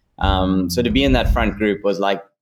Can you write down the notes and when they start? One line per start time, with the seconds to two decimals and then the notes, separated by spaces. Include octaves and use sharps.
0.22 F2
0.90 G2
1.07 A#2
1.24 G#2
1.41 G2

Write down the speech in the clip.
Um, so to be in that front group was like